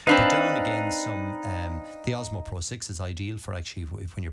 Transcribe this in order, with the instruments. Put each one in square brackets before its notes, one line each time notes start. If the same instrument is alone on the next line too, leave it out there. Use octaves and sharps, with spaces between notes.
[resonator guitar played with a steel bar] C4 D4 B4 [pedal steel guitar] D#4 F5 B5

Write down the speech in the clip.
Put down again some, um, the Osmo Pro 6 is ideal for actually when you're